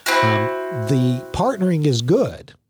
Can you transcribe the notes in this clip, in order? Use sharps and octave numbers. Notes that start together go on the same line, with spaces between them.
C4 E4 F#4